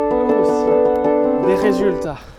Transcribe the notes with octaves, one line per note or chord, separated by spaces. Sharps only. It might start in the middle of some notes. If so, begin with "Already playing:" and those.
Already playing: D4 A4
B3
D4 A4
B3
D4 A4
B3
D4 A4
C4
G4 B4
C4
G4 B4